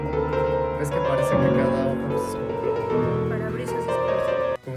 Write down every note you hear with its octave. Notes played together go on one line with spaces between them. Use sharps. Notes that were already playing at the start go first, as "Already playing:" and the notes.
Already playing: D2 C3 D#3 A#4
A4 B4
A#4 C5
B4 C#5
C5 D5
D5
F#1 F#2 C#3 F#3 A#3 C#5
C5
B4 C#5
A4 B4
A#4
A4
A#4
E2 B2 G#3 A4
A#4
C5 D5
C#5 D#5
C5 D5